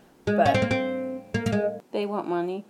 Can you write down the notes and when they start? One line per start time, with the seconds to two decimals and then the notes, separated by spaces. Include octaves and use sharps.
0.27 G#3
0.46 C#4
0.54 C4
0.62 A#3
0.71 C4
1.34 A#3
1.46 A#3
1.52 G#3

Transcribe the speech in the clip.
but they want money.